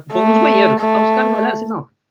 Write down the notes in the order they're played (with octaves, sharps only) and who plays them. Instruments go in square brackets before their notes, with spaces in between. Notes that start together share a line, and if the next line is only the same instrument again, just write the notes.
[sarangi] A3
A3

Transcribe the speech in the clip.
Com fogo nos banheiros. Aí os caras olharam assim, não,